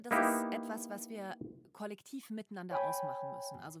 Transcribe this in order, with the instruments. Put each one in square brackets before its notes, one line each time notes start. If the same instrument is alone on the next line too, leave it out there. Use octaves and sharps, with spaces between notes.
[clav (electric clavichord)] A#3 B3 D#4 E4 G4
[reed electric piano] C#5 G5 G#5 B5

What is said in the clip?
das ist etwas, was wir kollektiv miteinander ausmachen müssen. Also